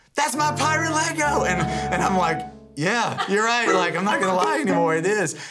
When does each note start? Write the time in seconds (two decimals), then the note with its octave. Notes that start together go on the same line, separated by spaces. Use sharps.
0.34 G#2 D3 F4
1.23 C#2 G#3 A3 F#5
3.66 E4 G4 A#4 E6 A#6 B6
4.09 C#5 B5
4.23 D6
4.42 G#4
4.69 C#4 D#5